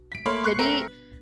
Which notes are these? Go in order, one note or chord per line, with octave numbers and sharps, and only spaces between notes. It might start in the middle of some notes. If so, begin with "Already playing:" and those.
B6 D7
A3 A#3 C#5 B5 C6 F6
C#6 F#6 C7 C#7
A3 C4 A#4 E5 D7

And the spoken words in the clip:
Jadi